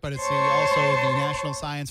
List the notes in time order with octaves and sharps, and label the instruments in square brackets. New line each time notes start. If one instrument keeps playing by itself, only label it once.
[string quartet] C5 C#5 A5 C6 C#6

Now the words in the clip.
but it's the also the National Science